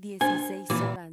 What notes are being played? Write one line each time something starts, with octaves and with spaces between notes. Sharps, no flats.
D4 C5 G#5
A#2 E3 D6